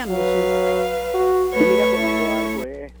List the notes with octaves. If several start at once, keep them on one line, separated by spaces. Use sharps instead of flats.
F#3 B4 F5
F#4
A3 B4 C#5 C#6
E4